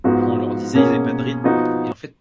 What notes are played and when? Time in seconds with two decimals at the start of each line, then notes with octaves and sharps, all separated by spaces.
0.04 G#2 F3 B3 F#4
0.74 B2 A#3 C#4 G#4
1.44 F3 B3 D#4 F#4